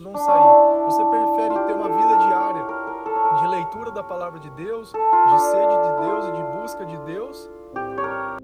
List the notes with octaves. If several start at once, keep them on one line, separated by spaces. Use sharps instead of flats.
D4
C#4
D4
E4
F4
G4
A4
A#4
C#5
A#4
A#4
A4
C#5
A#4
A4
F4
D4
E4
F4
G4
C#5
A#4